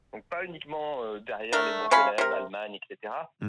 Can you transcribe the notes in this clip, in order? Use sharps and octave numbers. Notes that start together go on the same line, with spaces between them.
A3 D4 A#4
C3 C#4 F5 B5
C3 A#4